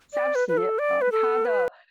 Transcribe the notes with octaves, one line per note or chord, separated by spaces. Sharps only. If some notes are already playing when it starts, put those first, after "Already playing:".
D5
B4
B4
A4
D5
B4
A4
B4